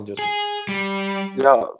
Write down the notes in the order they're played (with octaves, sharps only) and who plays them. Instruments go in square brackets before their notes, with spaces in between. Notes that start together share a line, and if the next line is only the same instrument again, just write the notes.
[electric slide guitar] G#4
G3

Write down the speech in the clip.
mı diyorsun? Ya